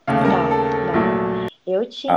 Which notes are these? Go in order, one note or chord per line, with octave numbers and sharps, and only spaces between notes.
D#2 C#3 A3 F5
A#4
A4
A4
A4
A#1 A#2 F#3 A3